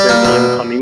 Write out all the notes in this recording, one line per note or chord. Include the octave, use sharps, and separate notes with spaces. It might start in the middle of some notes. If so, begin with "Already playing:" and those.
Already playing: G3 D5
A#3
B2